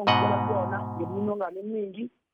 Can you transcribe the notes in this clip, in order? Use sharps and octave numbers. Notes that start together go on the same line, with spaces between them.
G#2 B2 D#5 F#5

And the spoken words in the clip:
ongithola kuyona ngemininingwane eminingi